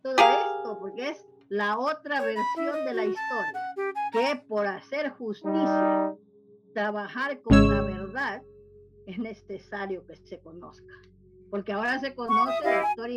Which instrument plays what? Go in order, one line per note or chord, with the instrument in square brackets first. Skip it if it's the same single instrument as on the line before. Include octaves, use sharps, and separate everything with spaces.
[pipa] G4 G#4 A#4 F5
[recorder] C#5
B5
E4
D#5
F#4
A5
F#5
G4
G#5
A#5
[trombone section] G3 D#4
[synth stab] G#1 C#3 G#3 C#5 E6
[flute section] F#5 C#6
E5 D#6
E4 G4 D#5 F5
G#5